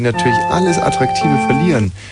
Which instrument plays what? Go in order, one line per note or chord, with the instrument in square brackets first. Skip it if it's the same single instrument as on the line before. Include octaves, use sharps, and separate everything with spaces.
[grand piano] F3 [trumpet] A5
[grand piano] F3
G3
[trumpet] G5
[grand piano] A3